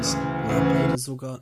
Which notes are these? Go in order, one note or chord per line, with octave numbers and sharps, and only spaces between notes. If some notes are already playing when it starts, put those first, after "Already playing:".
Already playing: D2 C#3 E3
D2 C#3 E3